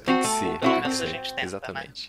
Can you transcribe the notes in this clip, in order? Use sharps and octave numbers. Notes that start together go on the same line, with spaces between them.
C4 F#4
A3
C4 E4 F#4
C4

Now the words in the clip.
tem que ser. Ou pelo menos a gente tenta, Exatamente.